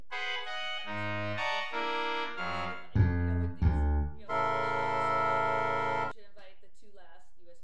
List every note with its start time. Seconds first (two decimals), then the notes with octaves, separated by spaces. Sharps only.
0.11 G#4 B4 C5 F#5
0.46 D#5 F#5 G#5
0.86 G#2 D#4
1.37 D5 D#5 F#5 A5 A#5 C#6
1.72 A#3 D4 E4 A#4
2.36 F2 F#3 F5
2.95 F2
3.62 D2
4.29 A2 C#3 A4 A#4 E5 C6